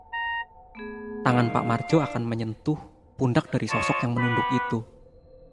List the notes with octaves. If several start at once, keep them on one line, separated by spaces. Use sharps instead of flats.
A#5
A3 B3 G#4
C2 D#3 F5
D4
F4 C5 C#5 D#5 A5 C#6
B3 G4 B4 B5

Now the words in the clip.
tangan Pak Marjo akan menyentuh pundak dari sosok yang menunduk itu.